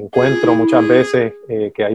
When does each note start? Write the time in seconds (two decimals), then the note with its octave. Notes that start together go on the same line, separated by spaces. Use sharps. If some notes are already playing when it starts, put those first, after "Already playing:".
0.15 F#4 G#4
0.28 F4
0.41 E4
0.55 E4
0.68 E4 G#4
0.81 E4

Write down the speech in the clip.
encuentro muchas veces que hay